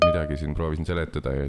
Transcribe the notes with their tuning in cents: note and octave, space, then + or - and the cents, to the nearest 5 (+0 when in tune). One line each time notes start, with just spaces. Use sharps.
D#5 -25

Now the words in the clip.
midagi siin proovisin seletada ja